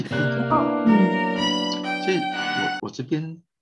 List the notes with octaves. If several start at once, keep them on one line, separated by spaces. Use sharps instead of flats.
C3 A#3 D5 F#6
B3 D4 E4 D6
F#3 A#4
B3 D4 B5
G5
D#4 G4 F#5